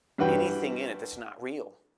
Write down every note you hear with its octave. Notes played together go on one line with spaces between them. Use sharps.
G2 E3 F#4 B4 G5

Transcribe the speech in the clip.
anything in it that's not real.